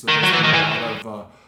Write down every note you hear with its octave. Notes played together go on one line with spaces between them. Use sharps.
D#3
F#3
E3
D#3
E3